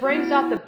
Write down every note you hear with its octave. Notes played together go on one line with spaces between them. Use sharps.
F#4
B3
E4